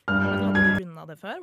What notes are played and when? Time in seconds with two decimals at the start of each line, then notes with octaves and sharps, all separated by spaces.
0.08 G2 F6
0.24 G3
0.40 G2
0.55 G#6